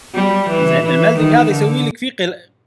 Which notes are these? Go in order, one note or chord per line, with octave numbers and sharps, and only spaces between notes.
G3
E3
E3
D#3
D3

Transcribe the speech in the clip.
زين. ال melding هذا يسوي لك فيه قل...